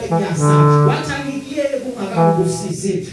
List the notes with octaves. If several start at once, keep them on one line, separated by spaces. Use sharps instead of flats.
E3
D3
E3